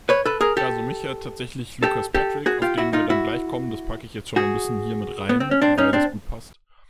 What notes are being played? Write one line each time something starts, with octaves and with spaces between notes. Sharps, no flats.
B4 C#5
A4 B4
G#4 A#4
G4 A4
G4 A4
G4 A4
F#4 G#4
F4 G4
E4 F#4
D#4 F4
E4 F#4
F#4 G#4
B3
C4
C#4
C4 D4
C#4 D#4
C4 D4